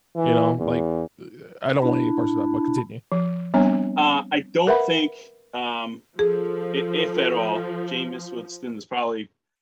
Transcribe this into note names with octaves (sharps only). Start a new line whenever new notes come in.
E3
E2
D4 E4
F3
G3 B3 C4 D4 C#5
A#4 B4 E5 F#5 B5
F3 G#4 A4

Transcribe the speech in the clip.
You know, like I don't want any parts of that, but continue. Uh, I don't think, um, if at all, Jameis Winston is probably